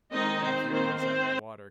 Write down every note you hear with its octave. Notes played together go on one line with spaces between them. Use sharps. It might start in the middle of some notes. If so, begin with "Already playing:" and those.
D#3 G#3 C4 D#4 D#5
C4 C5
D#3 A#3 C4 C5
C4 C5